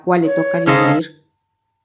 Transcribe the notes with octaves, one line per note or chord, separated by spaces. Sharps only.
C#5
G#2 C#3 C#4 A4 D#5 F5